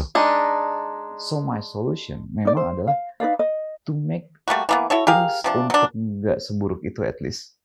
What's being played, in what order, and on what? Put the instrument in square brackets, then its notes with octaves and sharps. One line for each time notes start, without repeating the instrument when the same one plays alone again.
[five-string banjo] G#3 D4 D#4
[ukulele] D#4 D5
C5
F5
D#4 B4 D5 F5
D#5
[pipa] G3 A3 A#3 F#4
E3 A#3 B3
E4 F#4 A4 C#5
G4 G#4 A#4 F5
C3 F3 D4
F#3 D4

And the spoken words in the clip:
Yeah. So my solution memang adalah to make things untuk nggak seburuk itu at least.